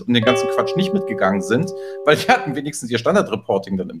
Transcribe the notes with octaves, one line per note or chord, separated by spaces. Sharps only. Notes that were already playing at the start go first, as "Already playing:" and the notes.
G4 C#5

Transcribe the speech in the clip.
und den ganzen Quatsch nicht mitgegangen sind, weil die hatten wenigstens ihr Standardreporting dann im